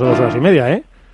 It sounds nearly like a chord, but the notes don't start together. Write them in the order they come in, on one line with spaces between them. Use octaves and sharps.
E4 D4 D#3 F4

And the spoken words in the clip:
o dos horas y media, ¿eh?